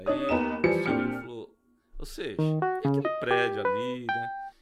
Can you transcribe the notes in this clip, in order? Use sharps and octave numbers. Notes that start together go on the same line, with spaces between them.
D4 D#4 C#5 D#6
D#2 B3 D#4 A#5 E7
E3 F3 G3 C#7
A#2 C4 D4 G4 F6 C#7
D#3
F#4
C#3
D#5
G4
B4
G5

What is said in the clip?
Aí o seu Ivo falou: Ou seja, e aquele prédio ali, né?